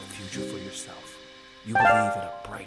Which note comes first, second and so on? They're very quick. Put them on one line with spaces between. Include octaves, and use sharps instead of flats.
G5 A5 F5 D5